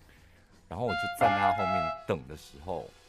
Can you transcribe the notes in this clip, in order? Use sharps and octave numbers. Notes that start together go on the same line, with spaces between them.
F5
D4 F5 G#5
E5